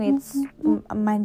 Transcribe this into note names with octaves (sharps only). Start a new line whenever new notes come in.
C#4
C#4
D#4